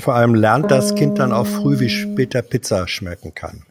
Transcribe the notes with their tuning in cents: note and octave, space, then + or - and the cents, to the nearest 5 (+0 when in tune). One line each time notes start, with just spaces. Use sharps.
G#3 -15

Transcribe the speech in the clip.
vor allem lernt das Kind dann auch früh, wie später Pizza schmecken kann.